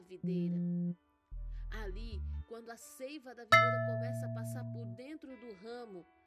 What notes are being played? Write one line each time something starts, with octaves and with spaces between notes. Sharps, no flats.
F3
E1
D2
A#2 E5 E6 A6 C7